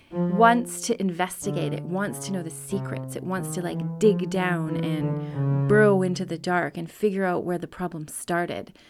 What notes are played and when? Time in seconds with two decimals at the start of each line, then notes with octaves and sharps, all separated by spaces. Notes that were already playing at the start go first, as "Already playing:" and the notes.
0.13 F3
1.42 D3
2.07 C#3
2.72 C3
3.37 D#3
3.70 E3
4.03 F3
4.35 E3
4.68 E3
5.00 D3
5.32 C#3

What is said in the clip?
wants to investigate it, wants to know the secrets. It wants to like dig down and burrow into the dark and figure out where the problem started.